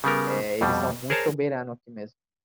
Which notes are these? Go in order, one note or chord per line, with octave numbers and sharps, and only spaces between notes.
C#3 G3 B3 A#4
F2 B2 G3
G#4 A#4 C5 C#5 A5 A#5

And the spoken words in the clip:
é, eles são muito soberanos aqui mesmo.